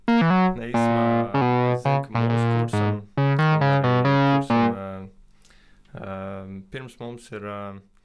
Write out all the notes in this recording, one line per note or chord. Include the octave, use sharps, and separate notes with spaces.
A#3
E3
F#3
A#2
C#3
B2
C#3
A#2
A#2
G#2
C#3
D#3
C#3
B2
C#3
A#2